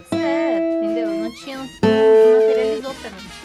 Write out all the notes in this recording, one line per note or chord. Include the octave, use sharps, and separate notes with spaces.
E4
A3